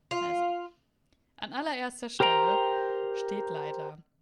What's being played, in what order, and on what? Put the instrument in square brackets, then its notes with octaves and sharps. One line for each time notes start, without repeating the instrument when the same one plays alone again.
[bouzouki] F4
[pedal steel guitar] G4 A#4 C5 G5 A#5